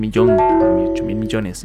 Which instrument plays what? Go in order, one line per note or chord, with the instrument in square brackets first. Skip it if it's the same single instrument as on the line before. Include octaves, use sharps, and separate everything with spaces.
[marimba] F#4
E5
A5
E4
C#5